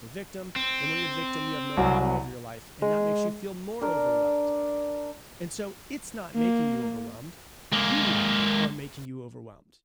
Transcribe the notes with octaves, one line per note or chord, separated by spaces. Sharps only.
C4
C2 F#3
G#3
D4 A#4
A#3
G#3 A#3